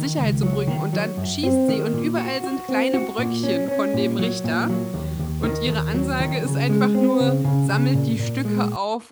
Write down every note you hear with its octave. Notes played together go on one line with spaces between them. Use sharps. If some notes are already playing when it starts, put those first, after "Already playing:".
Already playing: D#3
C#2
F#3
D#3
F#3
F#2
C4
D#3
A#2
F#4
F#4
C4
F#4
A#2
C#4
C#4
A#2
F#3
A#2
F#3
D#2
D#2
D#3
D#2
F#3
D#3
C#3
G#3
C4
C#3
C#3
C#3
A#2
A#2
G#3